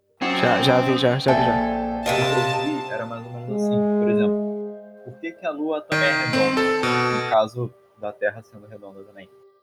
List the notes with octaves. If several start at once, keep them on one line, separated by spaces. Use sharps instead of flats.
F#3 C4 C#4 F#5
A#1 A4 E5 G5 G#5
C3 A#4 D#5 F5 A5
G#3
D#3
C4
A4
B2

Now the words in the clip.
Já, já vi, já, já vi, já. O que eu vi era mais ou menos assim. Por exemplo, por que, que a Lua também é redonda? No caso da Terra sendo redonda também.